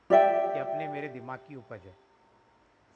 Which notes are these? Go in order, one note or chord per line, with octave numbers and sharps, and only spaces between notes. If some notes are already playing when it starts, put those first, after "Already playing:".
G4 D5 E5 G5